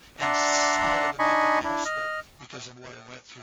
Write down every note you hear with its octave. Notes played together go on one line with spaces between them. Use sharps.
D4 D5 E5 F#5 A#5 C6
D4 D#4 D#5 G#5 B5 C#6
D4 E4
D#5 F6